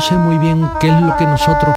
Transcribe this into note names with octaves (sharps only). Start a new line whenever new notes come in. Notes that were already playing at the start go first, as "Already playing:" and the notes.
Already playing: D#4
E4
D#4
D4
C#4
D#4
D4
D4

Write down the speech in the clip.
sé muy bien qué es lo que nosotros